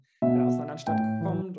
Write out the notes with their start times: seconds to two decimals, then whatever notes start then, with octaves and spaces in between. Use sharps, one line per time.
0.22 B2 E5
0.87 A2 G5
1.20 E3